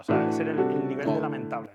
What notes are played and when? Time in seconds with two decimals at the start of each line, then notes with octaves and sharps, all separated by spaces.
0.08 A2 E3 A3 D4 F#4
0.57 C3 G3 D4 F#4 A4
1.05 D3 A3 E4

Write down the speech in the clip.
O sea, ese era el, el nivel Wow. de lamentable.